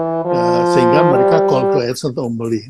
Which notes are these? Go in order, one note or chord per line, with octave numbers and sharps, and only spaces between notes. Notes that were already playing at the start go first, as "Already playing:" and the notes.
Already playing: E3
F3
G3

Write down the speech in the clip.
Eh, sehingga mereka call to action untuk membeli.